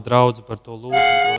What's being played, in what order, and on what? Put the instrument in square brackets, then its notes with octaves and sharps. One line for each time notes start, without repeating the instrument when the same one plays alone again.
[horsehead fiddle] G#4 F#5 [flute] F5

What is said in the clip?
draugi par to lūdz, un to